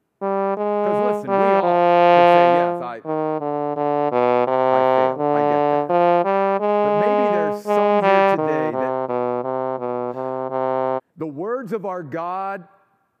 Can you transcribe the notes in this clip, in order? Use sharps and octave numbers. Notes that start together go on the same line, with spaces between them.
G3
G#3
G3
F3
D#3
D3
D3
B2
C3
D3
F3
G3
G#3
G#3
G3
D#3
C3
B2
C3
B2
C3
C3